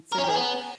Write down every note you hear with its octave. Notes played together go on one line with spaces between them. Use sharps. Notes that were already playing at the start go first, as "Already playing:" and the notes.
A#4
C#4
G4
G#4
B3